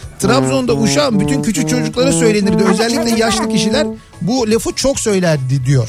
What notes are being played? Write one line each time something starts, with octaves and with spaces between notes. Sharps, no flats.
C3
C#3
D3
D#3
E3
A3
A#3
A3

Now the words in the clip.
Trabzon'da uşağım bütün küçük çocuklara söylenirdi. Özellikle çocuklara. yaşlı kişiler bu lafı çok söylerdi diyor.